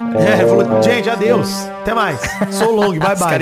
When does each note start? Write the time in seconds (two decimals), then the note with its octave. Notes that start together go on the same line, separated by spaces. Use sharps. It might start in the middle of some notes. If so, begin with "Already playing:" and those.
Already playing: A#3
0.14 A2
0.37 A2
0.41 A#2
0.70 A2 G3
1.25 A#2 G3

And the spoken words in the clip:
Aí É, falou, lá. gente, adeus. Até mais. Sou long, bye Os caras bye.